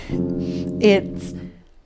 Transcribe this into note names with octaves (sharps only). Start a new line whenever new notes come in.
F#1 F2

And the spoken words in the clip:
it's